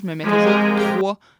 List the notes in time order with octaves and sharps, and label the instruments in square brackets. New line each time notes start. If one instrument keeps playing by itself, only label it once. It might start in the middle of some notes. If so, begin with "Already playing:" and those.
[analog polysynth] F3 [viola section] G#3
[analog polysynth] C4 G4 A#4
F3
C4 G4 A#4